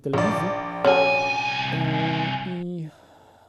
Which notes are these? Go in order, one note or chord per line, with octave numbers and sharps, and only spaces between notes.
A#1 D#3 D5
C2 C#4 F#4 A4 G#5